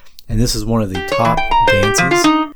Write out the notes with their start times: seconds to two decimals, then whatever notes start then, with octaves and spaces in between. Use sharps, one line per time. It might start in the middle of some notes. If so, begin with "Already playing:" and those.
0.95 G4
1.12 C#5
1.25 E3
1.37 G5
1.51 A#5
1.67 C5
1.83 G4
1.98 F3
2.11 F4
2.24 D#4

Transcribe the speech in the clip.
and this is one of the top dances.